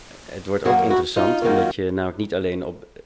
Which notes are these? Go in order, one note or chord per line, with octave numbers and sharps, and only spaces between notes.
F#2 D#3 F#3 A#3 C#4 F#4 G#4
E4 F#4
D#4 F4
F#2 D#3 F#3 A#3 C#4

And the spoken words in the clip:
het wordt ook interessant omdat je nou niet alleen op.